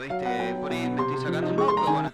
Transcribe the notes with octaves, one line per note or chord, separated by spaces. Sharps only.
F#3 F5
B3 F#5
F#3 G5
F#3
B2
B3
C3 C6
C3
F3
D#4
G#3 C#6
C6
G#3
A#5
D#3 G#5